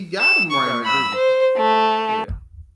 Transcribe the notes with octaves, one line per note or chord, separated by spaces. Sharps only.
E7
C#6
B5 E6
C5
A3